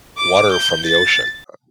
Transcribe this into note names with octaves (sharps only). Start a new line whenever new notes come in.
D6
G6
A6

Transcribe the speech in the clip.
water from the ocean